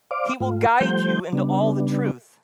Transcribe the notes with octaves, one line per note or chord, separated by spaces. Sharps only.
C5 D5 F5 D6
G#2 A3 F4
F3 G3 A3 C5 G6
C#3 G3 B3 D4